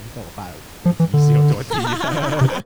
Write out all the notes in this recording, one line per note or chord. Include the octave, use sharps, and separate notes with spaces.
F3
E3
D3
C3